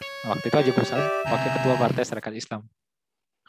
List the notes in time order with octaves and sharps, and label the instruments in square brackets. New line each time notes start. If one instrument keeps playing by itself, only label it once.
[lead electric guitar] C#5
[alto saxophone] G4
[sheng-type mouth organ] G4 D5 [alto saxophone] E5
[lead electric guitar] D2 C3 [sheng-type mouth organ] G#5 A#5 G6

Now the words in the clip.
Waktu itu Haji Agus Salim wakil ketua Partai Serikat Islam.